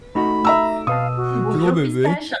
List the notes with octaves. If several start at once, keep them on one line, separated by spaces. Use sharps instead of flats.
A3 D#4 F#4 B5
E5 A#5 E6
B2 B4 F5 A5 D#6
F#4